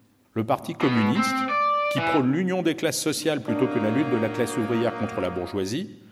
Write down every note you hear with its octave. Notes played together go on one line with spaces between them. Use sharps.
B2 B3
C4
D5
E3
F#3 A#3 D4 D#4